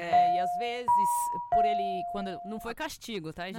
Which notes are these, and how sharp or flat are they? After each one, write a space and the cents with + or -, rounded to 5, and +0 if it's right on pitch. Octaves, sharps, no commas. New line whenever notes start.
F5 +25
B5 -45
F5 +0